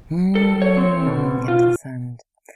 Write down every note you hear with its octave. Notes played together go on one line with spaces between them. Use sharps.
A4
C#5
C4
B2
F4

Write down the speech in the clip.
Hm, interessant.